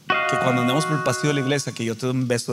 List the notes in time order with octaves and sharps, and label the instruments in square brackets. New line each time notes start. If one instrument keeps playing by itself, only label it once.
[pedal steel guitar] F#4 D#5 F5